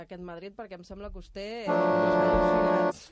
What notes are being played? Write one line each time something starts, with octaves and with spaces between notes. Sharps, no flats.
F3 F#3 A3 D4